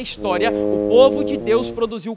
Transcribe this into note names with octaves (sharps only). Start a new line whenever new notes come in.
G#2
A#2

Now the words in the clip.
história o povo de Deus produziu